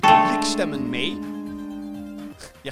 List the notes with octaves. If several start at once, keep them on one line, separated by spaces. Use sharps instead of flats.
G#3 A3 D4 A4 G5 A5 C#6